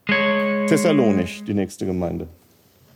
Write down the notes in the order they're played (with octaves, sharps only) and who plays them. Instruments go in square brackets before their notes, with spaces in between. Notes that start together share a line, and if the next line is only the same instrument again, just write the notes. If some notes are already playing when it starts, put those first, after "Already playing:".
[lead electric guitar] G#3 C#5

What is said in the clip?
Thessalonich, die nächste Gemeinde.